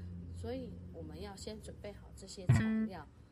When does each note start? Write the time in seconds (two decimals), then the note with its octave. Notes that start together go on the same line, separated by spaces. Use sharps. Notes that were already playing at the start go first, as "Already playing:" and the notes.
2.49 C3
2.54 A2
2.60 A3